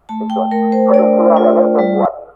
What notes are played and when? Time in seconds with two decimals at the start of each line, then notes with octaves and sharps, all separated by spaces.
0.09 A3 A5
0.30 G5
0.51 A3 A#4
0.72 C5
0.94 D4 D5
1.37 F4
1.79 G3